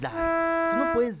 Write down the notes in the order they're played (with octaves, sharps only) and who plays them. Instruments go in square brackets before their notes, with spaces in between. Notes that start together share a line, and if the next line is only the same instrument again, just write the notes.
[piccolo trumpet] E4